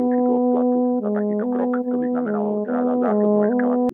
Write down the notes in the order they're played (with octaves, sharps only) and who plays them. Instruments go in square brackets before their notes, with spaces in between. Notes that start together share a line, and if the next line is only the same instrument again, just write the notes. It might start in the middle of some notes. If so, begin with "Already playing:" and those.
Already playing: [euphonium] B3
G#3
B3
B3
G#3
B3
G#3
B3